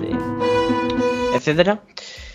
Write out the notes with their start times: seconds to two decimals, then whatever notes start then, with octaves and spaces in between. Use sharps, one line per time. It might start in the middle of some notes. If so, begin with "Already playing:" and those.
Already playing: G#2 E3
0.12 B3
0.41 A2 B4
0.69 B3
0.97 B3 B4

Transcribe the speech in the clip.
etc. etcétera.